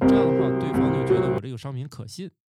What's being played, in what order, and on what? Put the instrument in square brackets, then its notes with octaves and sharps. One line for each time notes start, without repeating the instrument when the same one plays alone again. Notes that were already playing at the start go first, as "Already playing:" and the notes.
[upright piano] C2 A#4 C5
F#3
C2
F#3